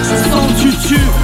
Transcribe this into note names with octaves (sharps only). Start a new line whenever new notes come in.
A3 E5
A#2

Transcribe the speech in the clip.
sens-tu tues.